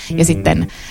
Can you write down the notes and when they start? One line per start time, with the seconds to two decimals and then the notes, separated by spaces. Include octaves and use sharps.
0.10 E3
0.28 G2
0.44 G2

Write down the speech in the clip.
Ja sitten